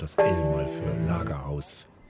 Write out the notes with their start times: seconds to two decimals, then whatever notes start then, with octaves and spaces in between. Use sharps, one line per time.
0.18 E3 G4 D5 A5
0.80 A2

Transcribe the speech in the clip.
das L mal für Lagerhaus.